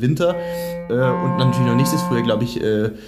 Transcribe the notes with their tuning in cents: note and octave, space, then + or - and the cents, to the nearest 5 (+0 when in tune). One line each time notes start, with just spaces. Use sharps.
F3 -25
F3 +30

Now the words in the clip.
Winter äh, und natürlich noch nächstes Frühjahr, glaube ich, äh,